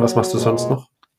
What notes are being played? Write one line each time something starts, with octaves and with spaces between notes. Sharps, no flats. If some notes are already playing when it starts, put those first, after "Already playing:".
Already playing: F#3
B2 G#3 A#3 F4 G#4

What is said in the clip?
Was machst du sonst noch?